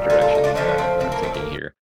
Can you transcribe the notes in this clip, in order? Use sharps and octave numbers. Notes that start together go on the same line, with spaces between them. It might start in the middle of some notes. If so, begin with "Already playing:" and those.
Already playing: A#2 G3
F4 A4
F4 A4
D#4
D4 F4
D3 F3 A3 C4 D#4
A3 C4
A3 C4
A#3
A3 C4
A#3